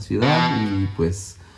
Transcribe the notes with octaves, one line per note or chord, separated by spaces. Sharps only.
B2